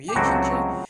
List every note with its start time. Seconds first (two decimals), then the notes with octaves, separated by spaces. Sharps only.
0.08 G4
0.15 C#2 C#3 F#3 A3 C4 F#4